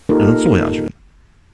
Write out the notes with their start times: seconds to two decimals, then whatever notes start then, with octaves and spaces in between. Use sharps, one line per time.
0.09 A#3 D#4 F4 G4 A4 A#4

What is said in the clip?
让它做下去的。